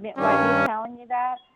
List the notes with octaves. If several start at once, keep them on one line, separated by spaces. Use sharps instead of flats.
G2 D#3 G3 C#4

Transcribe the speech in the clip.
by me telling you that